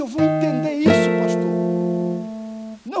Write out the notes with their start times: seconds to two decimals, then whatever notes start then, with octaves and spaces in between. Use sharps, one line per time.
0.18 D#3
0.86 F3 A3 A#4 E5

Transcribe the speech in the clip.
eu vou entender isso, pastor? Não,